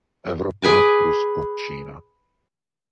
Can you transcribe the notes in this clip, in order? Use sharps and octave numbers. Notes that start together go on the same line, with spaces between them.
G#4 B4 G#5 D6